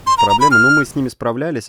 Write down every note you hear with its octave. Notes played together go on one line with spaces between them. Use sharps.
C6
A#5
A#5
B5
F6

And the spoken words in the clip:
проблемы, но мы с ними справлялись.